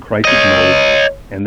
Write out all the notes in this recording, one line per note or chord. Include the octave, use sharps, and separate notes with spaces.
C#5 D#5